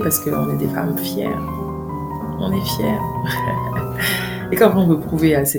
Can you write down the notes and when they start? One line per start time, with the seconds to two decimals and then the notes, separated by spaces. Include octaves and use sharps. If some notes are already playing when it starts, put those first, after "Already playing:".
0.01 G1 D#6
0.32 C#3 D6
0.64 F#2
0.95 F3
1.26 D#2 C#6
1.48 C6
1.58 G3
1.68 C6
1.89 D3 B5
2.11 A#5
2.21 D#2
2.52 B1 C6
2.68 A#5
2.84 G3 B5
2.99 A#5
3.15 B2 A#5
3.36 B5
3.47 B1
3.57 C6
3.73 D#6
3.78 C2 E6
3.99 F6
4.10 F#3
4.21 F#6
4.41 B2 G#6
4.73 C2
5.04 D#2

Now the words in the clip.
parce qu'on est des femmes fières. On est fières. Et quand on veut prouver à ces